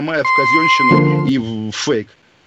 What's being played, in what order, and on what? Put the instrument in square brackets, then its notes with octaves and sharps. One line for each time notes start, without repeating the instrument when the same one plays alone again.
[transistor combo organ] C6
[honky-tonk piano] D3 F3 A#3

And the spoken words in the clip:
мая в казенщину и в фейк.